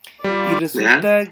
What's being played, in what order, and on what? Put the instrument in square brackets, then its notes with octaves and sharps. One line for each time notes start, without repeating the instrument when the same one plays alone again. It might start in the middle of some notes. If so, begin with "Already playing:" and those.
[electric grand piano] G3 [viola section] F4 D5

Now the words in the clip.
y resulta.